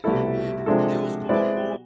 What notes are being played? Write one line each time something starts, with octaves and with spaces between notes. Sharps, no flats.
C2 B2 A3 E4 A4
C3 F3 G#3 D4 A4
G#3 C4 E4 B4 D5